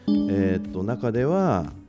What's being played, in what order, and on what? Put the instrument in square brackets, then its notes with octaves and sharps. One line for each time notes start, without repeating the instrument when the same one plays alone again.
[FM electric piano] G#3 D4